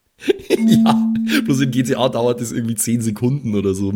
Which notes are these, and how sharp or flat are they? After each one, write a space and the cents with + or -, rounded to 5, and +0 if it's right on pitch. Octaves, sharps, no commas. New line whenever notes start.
A3 +35